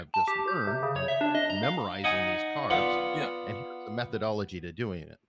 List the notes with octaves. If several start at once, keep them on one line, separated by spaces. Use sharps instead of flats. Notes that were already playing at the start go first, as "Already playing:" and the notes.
A5
G4
G6
C3
C#3
C#5
E5
D4
D#5
A#5
F5
D#4 F#5 G#5 D#6
B3 F4 D5 F#5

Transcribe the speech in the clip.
I've just learned. I'm memorizing these cards. Yeah. And here's the methodology to doing it.